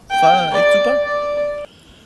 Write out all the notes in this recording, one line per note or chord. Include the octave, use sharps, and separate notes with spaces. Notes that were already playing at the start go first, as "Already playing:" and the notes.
G5
D5
D5